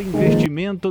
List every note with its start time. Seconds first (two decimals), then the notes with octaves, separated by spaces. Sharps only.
0.14 D#3 G#3
0.25 F3 A#3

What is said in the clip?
investimento